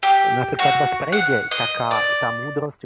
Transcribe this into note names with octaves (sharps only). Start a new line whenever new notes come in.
G4
F#4
F#5
D#5
D5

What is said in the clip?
napríklad vás prejde taká, tá múdrosť